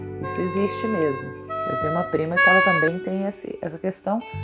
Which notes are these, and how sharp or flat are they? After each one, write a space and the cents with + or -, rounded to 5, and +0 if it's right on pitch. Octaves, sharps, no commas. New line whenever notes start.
C5 +35
E5 -30
C#5 +10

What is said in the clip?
Isso existe mesmo. Eu tenho uma prima que ela também tem esse, essa questão.